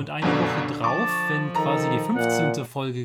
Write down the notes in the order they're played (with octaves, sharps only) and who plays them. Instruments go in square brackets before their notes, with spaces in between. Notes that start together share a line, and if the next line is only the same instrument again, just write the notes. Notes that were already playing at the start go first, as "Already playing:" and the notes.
[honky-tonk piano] G1 F#2 B2 [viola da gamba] D3 [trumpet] F#4
[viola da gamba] F3 [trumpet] A5 [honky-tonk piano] C#6 D6
[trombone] D#3 [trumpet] A4 [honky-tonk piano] A#5
[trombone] A#2 [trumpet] F#5